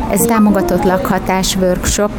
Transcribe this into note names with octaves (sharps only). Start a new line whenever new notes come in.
A5
A#3
D#6
D#4
F4
G#5
C#5